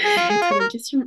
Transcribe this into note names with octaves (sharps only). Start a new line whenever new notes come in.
G#4
F4
G#4
F4
C#5
A#4